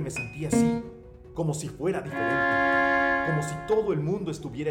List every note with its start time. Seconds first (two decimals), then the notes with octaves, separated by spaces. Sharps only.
0.16 D#7
0.52 A#3
2.09 C#4 F4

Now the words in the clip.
me sentí así, como si fuera diferente, como si todo el mundo estuviera